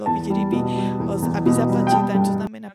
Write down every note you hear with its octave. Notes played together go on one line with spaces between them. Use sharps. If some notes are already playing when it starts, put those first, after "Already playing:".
E2 A5
G3
B2
G3
E2
E2
B2
G3
G5
G3 A5
G2